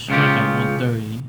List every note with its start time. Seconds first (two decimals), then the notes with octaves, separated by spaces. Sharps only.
0.08 C#2 C#3 F4 G4